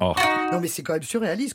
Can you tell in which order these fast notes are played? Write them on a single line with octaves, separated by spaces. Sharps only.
F#4 F4 D#4